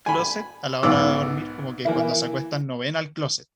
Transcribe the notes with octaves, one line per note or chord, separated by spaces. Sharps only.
G#5 B5
B1 G#2 D#3 B3 D6 E6
E3 A#3 E4